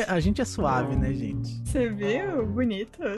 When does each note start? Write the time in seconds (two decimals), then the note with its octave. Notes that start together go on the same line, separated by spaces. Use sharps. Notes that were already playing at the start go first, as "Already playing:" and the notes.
0.22 F#2
0.57 C#3
0.68 D#3
0.78 C#3
0.95 C#3
1.30 A#2
1.66 C3
2.02 C#3
2.21 C3
2.39 F#2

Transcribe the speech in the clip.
Aqui a gente é suave, né, gente? Você viu? Bonito.